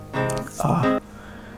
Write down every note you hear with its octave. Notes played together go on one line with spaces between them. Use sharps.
C3 E3 G#3 C4
G#3 C4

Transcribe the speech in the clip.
Ah,